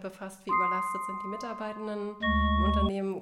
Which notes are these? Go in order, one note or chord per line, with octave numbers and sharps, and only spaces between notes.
C6 D#6 C7
D2 G#3 C#6 A#6